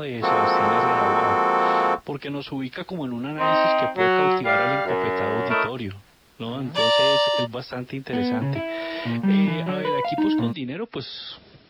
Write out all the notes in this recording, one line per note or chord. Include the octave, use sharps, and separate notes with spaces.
F3 G#3 A#3 C4 F#4 A4
C4 D#4
F#3
G3 F5
F#2
A3 C#4 E4 A#4 D#5
D5 A#5
B3
C#3
E4
A#2
G3
E3
F#3
B4
F5
D#4
A#2